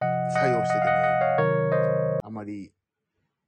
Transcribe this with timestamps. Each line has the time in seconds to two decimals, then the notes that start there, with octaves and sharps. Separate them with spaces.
0.01 C3 F3 D#5 F#5
0.35 D#5 F#5
0.70 D#5 F#5
0.82 F5
0.87 D#5 F#5
1.04 D#5 F#5
1.21 C#5 F5
1.38 C3 D#3 F#3 A#4 C#5
1.72 C5 D#5